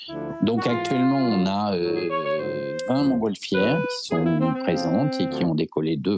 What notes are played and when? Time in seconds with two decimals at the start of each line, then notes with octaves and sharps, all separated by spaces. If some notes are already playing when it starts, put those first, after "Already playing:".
0.09 D2 D3 F3 E4
0.57 F#4
0.67 G#2 E3 F4
1.24 G2 D3 F#3
1.81 G#2 D#3 F#3
1.96 G#4
2.10 C#5
2.25 C#5
2.39 G#2 D#3 F#3 C5
2.97 D2 C#3 F3
3.54 E2 C#3 F#3 B4
4.11 D#2 D3 F3 G#4
4.26 E4
4.40 C4
4.55 C4
4.69 F2 C#3 F3
5.25 D2 D3 F3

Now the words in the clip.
Donc actuellement, on a euh, 20 montgolfières qui sont présentes et qui ont décollé deux